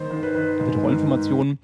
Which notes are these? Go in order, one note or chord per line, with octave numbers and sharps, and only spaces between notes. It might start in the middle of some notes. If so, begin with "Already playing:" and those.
Already playing: D#3 C5
D#3
B4
D#3
G#2
G#2
G#2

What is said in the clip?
bitte Rollinformationen.